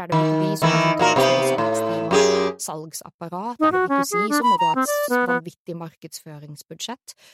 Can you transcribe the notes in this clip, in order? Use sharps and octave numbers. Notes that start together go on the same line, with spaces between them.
D#3
D#3 E3 E4
A#2 F#4 A#4
C3 B3 G4
A2
F#2 G4 G#4
D#4
F#4
C#4
G#4
D4
B5
A#5
C4
D5
B3
B3